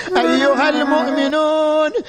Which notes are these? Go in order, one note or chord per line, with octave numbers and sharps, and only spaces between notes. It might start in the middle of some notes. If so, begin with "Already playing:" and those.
F#4
E4
C#4
C#4
B3
C#4
B3
D#4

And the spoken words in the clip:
أيها المؤمنون